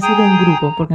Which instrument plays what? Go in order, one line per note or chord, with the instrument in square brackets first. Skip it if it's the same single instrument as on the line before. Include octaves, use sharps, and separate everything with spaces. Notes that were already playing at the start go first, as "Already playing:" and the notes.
[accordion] G#4 G5 D#6 [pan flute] A#5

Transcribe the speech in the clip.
sido en grupo? Porque